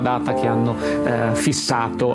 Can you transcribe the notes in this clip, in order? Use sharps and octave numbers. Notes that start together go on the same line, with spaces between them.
C3
D3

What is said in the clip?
data che hanno eh, fissato